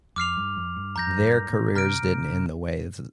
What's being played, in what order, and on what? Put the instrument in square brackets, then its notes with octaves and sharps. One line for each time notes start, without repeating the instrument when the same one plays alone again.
[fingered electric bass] F2 [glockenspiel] D6 F6 C7 F7
[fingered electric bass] G2
F2
G2
[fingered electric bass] F2 [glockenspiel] A#5 G6 A#6
[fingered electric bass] G2
A#2
[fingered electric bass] C3 [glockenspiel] A#5 F6 D7
[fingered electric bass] C3
C3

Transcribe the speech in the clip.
their careers didn't end the way